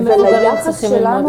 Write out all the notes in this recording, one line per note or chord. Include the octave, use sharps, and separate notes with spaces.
G5
G4
E5